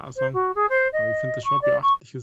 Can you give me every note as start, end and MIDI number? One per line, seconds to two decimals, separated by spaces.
0.16 0.26 72
0.33 0.51 66
0.55 0.66 68
0.69 0.88 72
0.92 1.42 75
1.44 1.58 85
1.61 1.76 74
1.82 1.93 85